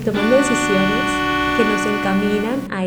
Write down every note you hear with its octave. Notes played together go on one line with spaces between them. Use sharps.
D4 F#4